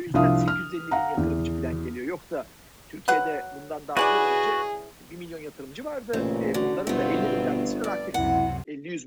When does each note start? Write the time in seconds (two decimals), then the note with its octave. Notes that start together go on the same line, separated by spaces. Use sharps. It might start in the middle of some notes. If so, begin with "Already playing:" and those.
0.14 C2 F3 D4 E5 F5 D#6
0.48 F6
0.91 F5 F#5 A#5
1.17 E2
3.08 F#3 B4 F#5
3.97 E3 C#4 F#4 G#4 B4 D5
6.13 A1 A#2 C#3 C4
6.54 D3 F#4
6.87 G1 B2 A3 B3 C4 E4 F4
7.84 G2 D5
8.14 C#2 F#2 C3 E4 F#5